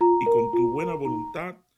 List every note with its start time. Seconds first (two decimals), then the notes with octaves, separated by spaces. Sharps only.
0.01 F4 A#5
0.26 A#4
0.53 F4
0.79 A#4
1.05 D#4 A#5